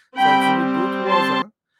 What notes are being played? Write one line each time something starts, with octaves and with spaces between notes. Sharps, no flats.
G3 C4 G5 B5
A5 C6